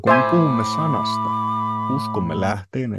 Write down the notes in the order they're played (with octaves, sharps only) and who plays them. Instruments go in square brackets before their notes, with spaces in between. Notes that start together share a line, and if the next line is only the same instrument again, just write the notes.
[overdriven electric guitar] A2 [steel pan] C5 E5 G#5 [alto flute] B5 [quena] D6